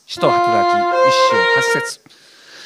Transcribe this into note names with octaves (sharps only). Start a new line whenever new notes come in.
F4
C5
A#4